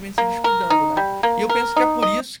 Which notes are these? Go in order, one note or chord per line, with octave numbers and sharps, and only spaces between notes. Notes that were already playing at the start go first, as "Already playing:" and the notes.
A#3
A#4
D#4
G3
A#3
A#4
D#4
D#5